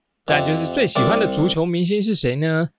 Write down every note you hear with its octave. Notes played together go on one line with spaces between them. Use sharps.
F2 C3
C2 C3 D5